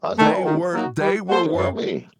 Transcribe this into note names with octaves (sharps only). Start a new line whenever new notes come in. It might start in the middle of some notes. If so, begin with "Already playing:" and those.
D#3 A3
D#3
F#3 A#3 D#4 F#4
G3
A#3 F#4 A4 C5
F#2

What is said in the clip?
I They know. were they were Tell working.